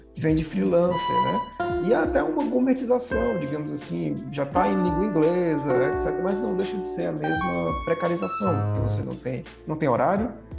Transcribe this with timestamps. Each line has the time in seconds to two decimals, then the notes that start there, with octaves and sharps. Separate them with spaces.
0.92 B5
1.60 F4
3.11 C5
4.56 D4
5.70 F#4
7.24 G5
7.41 C#6
8.22 E6
8.46 G#2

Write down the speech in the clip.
que vem de freelancer, né? E até uma gourmetização, digamos assim, já está em língua inglesa, etc. Mas não deixa de ser a mesma precarização, que você não tem, não tem horário,